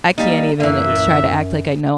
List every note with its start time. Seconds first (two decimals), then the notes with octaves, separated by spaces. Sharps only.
0.18 G3 A#3 D#4
0.60 F#2 E3 A#3 E5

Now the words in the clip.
I can't even Yeah. try to act like I know